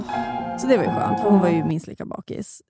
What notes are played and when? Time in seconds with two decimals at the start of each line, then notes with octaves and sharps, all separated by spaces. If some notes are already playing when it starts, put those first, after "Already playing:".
Already playing: B2
0.09 G#5
0.13 A#2 F5 G5
0.38 F3
0.62 F3
0.78 G5
0.86 A2 F#5 G#5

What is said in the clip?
Så det var ju skönt, för hon Ja. var ju minst lika bakis.